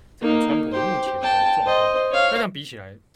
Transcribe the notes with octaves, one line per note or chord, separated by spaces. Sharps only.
A#3 D#4
G4 C5
G5 A5
C5 D#5
C#5 F5